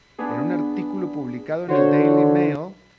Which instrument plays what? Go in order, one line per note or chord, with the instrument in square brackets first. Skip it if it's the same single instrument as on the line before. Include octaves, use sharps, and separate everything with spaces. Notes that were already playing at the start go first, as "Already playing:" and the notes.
[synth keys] B3 D4 G#4
[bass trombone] D3 [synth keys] F#4 C5 C#5